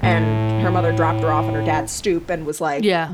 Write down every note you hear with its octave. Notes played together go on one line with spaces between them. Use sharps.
A2 A3